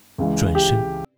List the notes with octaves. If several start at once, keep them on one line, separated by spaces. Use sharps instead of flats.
C#2 C#3 E3
G4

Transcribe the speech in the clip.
转身，